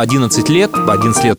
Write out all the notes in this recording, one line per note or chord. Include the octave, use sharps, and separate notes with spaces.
D6
D#3 A3 D#4
F3 A#3 D#4 D#6
D#6
D6
C3 D#3 A#3 G5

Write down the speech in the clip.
11 лет, 11 лет